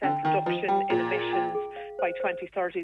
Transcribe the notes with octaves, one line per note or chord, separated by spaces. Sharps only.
D3 G5
D#3 G5
F3 D#5
G3 G5
A#2 G#4
G#4
G5
G#4
F5
C5
C5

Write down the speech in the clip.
reduction in emissions by 2030.